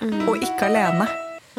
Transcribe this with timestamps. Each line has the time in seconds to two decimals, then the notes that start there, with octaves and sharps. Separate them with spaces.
0.12 D#4
0.20 E4
0.42 F#4
0.63 D#5
0.75 F#5
0.85 E5
1.06 E5